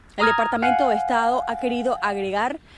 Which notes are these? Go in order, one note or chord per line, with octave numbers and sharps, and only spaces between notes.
A#5 D#6 F6 G#6
F5 F#5 G#5